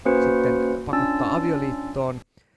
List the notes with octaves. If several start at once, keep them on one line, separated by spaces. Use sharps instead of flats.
A#3 C#4 F#4 B4 C5 C#7
C#4 D4 F4 E6 A6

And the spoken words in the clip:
sitten pakottaa avioliittoon